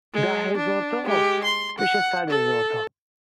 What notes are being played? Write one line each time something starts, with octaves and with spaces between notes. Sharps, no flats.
G#3
D4
G#3 G4
C6
F#5
A4